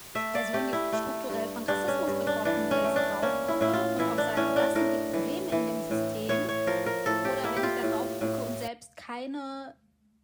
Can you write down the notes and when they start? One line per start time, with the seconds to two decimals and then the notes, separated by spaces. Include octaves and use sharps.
0.15 A3 E5
0.35 D5
0.53 A3 G4
0.73 E4
0.92 A3
1.30 G2
1.68 G2 D4
1.88 C#4
2.08 G2
2.27 D4
2.45 E3 D4
2.71 C#4
2.84 A3
2.96 D4
3.22 A#3 C#4
3.48 E4
3.61 A2 E4
3.74 F4
3.99 E3 E4
4.18 D4
4.37 A2 C#4
4.56 D4
4.75 A2 A#4
5.13 E3
5.52 E3
5.91 A2
6.29 A2 C#5
6.49 C#5
6.67 F3 A#4
6.86 A#4
7.06 A2 A4
7.25 G4
7.44 A#3 E4
7.56 G4
7.63 F4
7.83 A2
8.21 A2